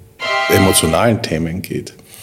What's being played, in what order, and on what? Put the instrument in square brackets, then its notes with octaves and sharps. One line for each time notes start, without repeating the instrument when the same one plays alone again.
[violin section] G4 D#5 E5 C6 F6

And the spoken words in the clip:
emotionalen Themen geht,